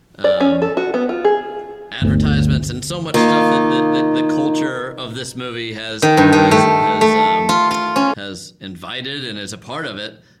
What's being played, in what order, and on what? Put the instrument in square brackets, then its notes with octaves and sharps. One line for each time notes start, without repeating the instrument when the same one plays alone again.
[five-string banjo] D5
C#4
A4
F#4
B3
F4
G#4
[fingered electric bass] G1 D2
[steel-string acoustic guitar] D#3 A#3 D#4 F4
[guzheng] D#3
G2
D#3
A3
A3
F4
F4
C#4